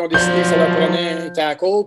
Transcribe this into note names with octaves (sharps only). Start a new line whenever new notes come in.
F3 F#3 C5 D5 G6